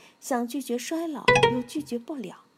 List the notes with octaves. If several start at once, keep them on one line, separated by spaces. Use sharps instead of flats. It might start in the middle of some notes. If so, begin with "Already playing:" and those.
B4
G#5
A#4